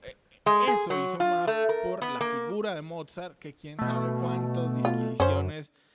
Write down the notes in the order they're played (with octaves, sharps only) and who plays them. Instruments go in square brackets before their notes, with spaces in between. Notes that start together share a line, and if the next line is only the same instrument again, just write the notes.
[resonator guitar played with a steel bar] G#3
G#4
F#3
F4
A3
A#4
B3
A#3
[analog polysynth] B2 A3
[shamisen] F4
[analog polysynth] F#2 [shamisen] C#4 C5